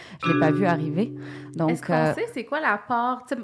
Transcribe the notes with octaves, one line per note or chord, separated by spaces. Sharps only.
C3 D4 F#4 G#4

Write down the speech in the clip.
je l'ai pas vu arriver. Donc, Est-ce qu'on euh, sait c'est quoi la part,